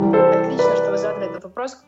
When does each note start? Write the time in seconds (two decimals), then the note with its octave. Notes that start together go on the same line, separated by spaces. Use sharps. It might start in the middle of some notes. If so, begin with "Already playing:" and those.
Already playing: C2 C3 E3 G3
0.13 A4 C5
0.59 B4 D5